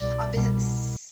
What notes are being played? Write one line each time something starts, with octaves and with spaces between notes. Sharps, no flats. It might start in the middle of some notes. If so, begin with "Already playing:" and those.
Already playing: C2 B2 G3 D5
C2 B2 G3